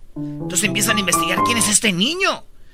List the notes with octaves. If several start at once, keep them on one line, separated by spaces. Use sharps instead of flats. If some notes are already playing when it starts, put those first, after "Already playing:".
D3
E2
C3 E3
F#2 D6
E3 D6
G2 C6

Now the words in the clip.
Entonces empiezan a investigar quién es este niño,